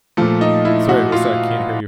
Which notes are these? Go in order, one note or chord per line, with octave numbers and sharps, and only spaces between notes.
A#2 F3 A3
D#4
E4
F#4
F4